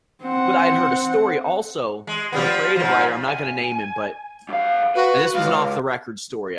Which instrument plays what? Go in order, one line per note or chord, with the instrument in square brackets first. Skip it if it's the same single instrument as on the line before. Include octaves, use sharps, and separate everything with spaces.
[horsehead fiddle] C4 F#5
[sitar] G#3
F3 G3 B3
G#2 F3
[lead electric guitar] G#5
F#2 F5
[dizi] F#4 [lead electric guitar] B4
[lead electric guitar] C#2 [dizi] F5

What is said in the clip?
But I had heard a story also of a creative writer. I'm not going to name him, but and this was an off the record story.